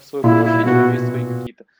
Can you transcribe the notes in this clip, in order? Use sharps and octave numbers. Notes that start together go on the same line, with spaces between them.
A#2 E4
E4
B2 F#4